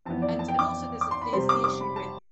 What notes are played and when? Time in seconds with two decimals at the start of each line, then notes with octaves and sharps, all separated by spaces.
0.05 F2 E3 B3 A5
0.22 D5
0.39 A5
0.48 G5
0.59 D6
1.01 D6
1.11 C6
1.22 B5
1.33 C3 G3 C4 C6
1.49 D6
1.64 D6
1.81 B5
1.96 A5